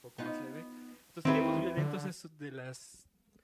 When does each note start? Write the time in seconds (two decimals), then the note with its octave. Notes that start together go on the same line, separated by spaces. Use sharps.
0.18 B3 D#4 F4
1.25 E2 D#3 C4 E4 G4 B4
1.77 D3